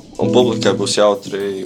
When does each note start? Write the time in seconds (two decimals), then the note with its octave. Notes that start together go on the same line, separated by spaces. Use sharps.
0.22 A#2 G#3 B3 E4 B4